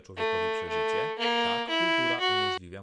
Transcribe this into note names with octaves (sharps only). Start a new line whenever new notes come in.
A3
A3
A#3
E4
F#4